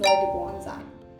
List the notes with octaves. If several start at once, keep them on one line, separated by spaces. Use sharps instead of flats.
D5 G5 A#5